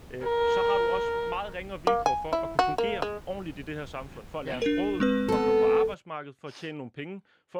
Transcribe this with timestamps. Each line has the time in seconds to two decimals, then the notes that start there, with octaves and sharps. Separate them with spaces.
0.24 A#4
1.87 A#3
2.06 G#5
2.33 E4
2.59 F#4
2.78 A#3
3.02 G#3
4.62 D4 A#4
5.00 G#3 C4 B4
5.28 B3 A4